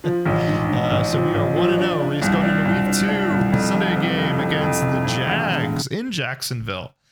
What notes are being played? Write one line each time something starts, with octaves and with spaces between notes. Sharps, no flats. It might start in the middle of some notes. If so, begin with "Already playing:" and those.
F3
A1
G#2
G#2
A1
F3
A1
F3
D4
D4
C2
D4
C2
D4
D4
C2
F2
F1
C3
F2
F2
F2
C3
F2
E1
E1